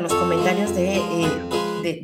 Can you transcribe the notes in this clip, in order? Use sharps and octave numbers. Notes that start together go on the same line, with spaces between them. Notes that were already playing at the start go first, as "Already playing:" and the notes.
F2 A4 C#5
F3 G#3
F2
F3 G#3
F2 G#4 B4
F3 G#3 G#4 B4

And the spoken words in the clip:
los comentarios de... Eh, de,